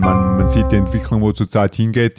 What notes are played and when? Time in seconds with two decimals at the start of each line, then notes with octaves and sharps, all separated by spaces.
0.02 D#1 A2 C4 F#5 C6 D6
0.41 C2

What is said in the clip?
Man, man sieht die Entwicklung, wo zurzeit hingeht.